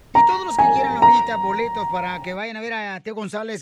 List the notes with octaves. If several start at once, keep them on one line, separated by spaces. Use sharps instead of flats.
A#5
G#5
A#5